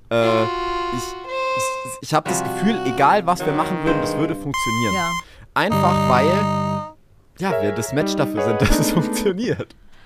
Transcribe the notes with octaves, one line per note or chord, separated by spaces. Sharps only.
F4 F#4
C5
C3 F3 G3 F#4
D#3 F#3
G2 G#3 C5
C6
G2 D3 G3 D#4
G#4 A#4 C#5 E5
G3 D#4
G#4 B4 C#5 D#5 F#5
G#3 A3 B3 D4 D#4